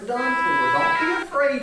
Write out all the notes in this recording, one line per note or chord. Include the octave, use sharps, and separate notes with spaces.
E4
A#4